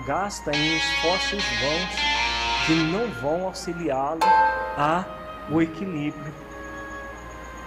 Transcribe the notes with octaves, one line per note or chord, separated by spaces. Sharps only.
C#4
G#3
D4
A#2
C3
A4 B4 C5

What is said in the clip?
gasta em esforços vãos que não vão auxiliá-lo a o equilíbrio.